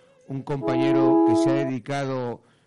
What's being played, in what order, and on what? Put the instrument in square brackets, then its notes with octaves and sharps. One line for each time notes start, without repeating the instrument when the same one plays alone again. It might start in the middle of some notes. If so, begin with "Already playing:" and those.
[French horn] E4 [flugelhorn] G#4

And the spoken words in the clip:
un compañero que se ha dedicado